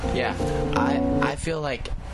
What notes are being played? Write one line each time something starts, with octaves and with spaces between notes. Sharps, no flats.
F2 A#3 C4
D3 A#3 C4
F2 B3 C#4
D3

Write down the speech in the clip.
Yeah, I I feel like